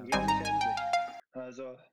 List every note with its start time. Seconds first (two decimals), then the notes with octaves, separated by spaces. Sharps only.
0.12 G#1 G#2 G3 C4 D#4 G#5
0.28 A#5
0.45 G#5
0.61 G5
0.77 F5
0.93 F5